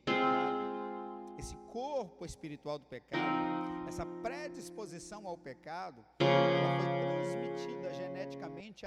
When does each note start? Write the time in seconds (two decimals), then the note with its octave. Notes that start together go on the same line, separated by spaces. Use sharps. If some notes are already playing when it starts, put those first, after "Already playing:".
0.07 G#3 C4 F4
3.13 F3 C4 D#4 A#4
6.20 C#3 F3 A#3